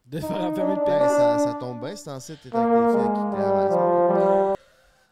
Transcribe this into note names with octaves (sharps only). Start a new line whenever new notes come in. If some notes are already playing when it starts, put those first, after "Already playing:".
D#4
D4
D4
A#3
G#3
G3
F3
G3